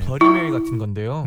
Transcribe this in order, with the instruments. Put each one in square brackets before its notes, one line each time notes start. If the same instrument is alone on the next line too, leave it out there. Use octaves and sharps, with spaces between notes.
[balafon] E4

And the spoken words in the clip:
Bloody Mary 같은 건데요.